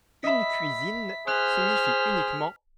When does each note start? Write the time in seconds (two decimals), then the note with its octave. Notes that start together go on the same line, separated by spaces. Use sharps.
0.24 D#5 E5 B5 B6
1.27 G#4 C5 F6 F#6 B6